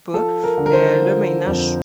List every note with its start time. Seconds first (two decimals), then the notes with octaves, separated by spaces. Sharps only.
0.13 F3 A4
0.43 A#4
0.58 D3
0.66 A#4
0.73 C5
1.02 F3
1.46 F2